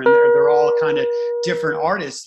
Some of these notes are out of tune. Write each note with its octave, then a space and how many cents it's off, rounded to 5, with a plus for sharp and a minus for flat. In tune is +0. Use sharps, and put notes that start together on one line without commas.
A#4 +40